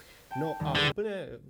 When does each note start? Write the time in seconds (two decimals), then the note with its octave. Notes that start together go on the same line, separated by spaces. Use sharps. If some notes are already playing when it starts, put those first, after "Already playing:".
0.31 G5 A5 D7
0.59 D#2 D#3 G3
0.75 D3 G#4 B4